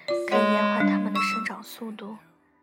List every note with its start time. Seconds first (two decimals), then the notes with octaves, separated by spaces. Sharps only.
0.08 F4 D5
0.31 G#3 G#4 C#5 F#5
0.80 G3 D4
1.16 C#6 E6